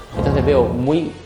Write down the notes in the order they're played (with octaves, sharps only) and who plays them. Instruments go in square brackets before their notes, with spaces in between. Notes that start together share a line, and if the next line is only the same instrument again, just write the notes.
[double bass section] F1 C#2 B2 F3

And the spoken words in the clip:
Entonces veo muy